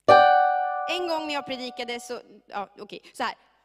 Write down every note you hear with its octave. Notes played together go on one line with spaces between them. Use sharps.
D5 F#5 G5